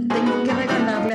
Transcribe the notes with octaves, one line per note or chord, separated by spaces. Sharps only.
G#1 G#2 B2 G#4 C5
G#3 B3 D#4 F#4 B4
F#2 B2 G3
G#2 C3 E3 G3 E4 F#4
C3 A4
A2 D#4 F4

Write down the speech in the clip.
tengo que regalarle